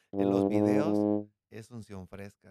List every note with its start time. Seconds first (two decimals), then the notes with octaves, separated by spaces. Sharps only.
0.14 G2
0.49 G#2
0.84 G#2